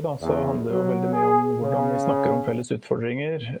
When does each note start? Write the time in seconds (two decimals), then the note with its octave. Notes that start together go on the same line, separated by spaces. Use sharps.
0.21 E2
0.70 F#3
1.12 G#4
1.61 C#3